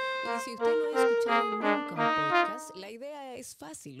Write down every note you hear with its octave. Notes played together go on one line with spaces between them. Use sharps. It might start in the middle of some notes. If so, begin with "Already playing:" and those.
Already playing: C5
A#3
A#3 A#4
C4 A#4
A#3 G#4
G#3 D4
A#3 D#4
F4